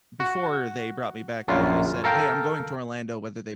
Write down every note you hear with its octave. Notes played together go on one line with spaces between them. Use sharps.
F#4
A#1 F#2 F4
A4 A#4 F5 G5